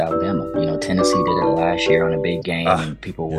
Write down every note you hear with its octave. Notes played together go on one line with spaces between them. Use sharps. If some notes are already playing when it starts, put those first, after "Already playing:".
E4 G4 B4 D5 E6
D4 G4 D5
D4 F#4 B4 D5 D6
C#6
B5
E4 B4 D5 A5
G4 B4 D5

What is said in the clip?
Alabama. You know, Tennessee did it last year on a big game, ah, and people yeah.